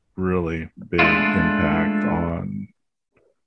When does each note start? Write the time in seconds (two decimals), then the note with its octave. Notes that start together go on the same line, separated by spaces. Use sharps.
0.99 G#3 A3 D4 E4 F4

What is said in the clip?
really big impact on